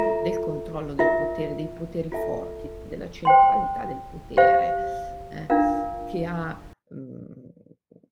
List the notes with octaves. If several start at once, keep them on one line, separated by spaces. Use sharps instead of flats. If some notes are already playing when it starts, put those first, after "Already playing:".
Already playing: F4 A4 E5 A#5
F4 A#4 E5
F4 A4 E5 A5
C5 G5 C6
G4 C5 F5
D4 F4 A#4 F5